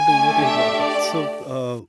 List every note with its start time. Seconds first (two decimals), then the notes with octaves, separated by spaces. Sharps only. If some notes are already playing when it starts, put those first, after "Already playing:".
Already playing: G#5
0.09 A3 D4 G4
0.44 E5
0.79 D5